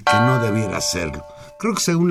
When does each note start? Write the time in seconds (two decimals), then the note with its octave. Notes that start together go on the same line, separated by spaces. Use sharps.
0.07 D5 F#5 A5 C#6 F6 G6